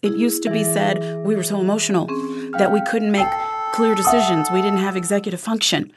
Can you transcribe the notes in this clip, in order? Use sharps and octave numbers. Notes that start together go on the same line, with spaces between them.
E4 G#4
E3 G#4 E5
C4 C#4 G#4
F5 G5 F6
A4 G5 C7
E5 F#5 D#6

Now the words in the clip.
It used to be said we were so emotional that we couldn't make clear decisions, we didn't have executive function.